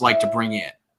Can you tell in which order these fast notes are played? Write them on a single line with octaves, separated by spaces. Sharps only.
E4 E5 C#5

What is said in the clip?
like to bring in.